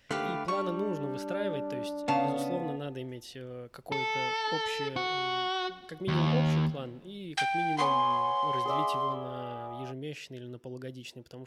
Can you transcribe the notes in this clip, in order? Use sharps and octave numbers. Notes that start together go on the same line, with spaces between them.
D#2 D3 A3 G4 B4 F5
G3 D4 C#6
C#3 B3 F5 A5
A4
F#4
D#2
G5
B3 C#5 G#5 C6
G#4 D5 E5